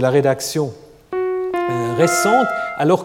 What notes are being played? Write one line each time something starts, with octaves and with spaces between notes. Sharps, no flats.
F#4
F4
E5 F5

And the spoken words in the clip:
la rédaction récente, alors